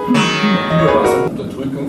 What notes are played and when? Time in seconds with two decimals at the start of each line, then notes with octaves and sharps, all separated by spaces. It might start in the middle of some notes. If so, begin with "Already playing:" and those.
Already playing: G#4 B4
0.14 D#3 F#3
0.70 D#5
0.79 C#5
0.87 G#4 B4
1.04 F#4 A#4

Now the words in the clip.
Ein Übermaß an Unterdrückung